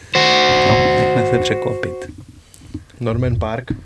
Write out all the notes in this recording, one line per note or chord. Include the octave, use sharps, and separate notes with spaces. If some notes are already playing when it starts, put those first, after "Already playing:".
F#4 C5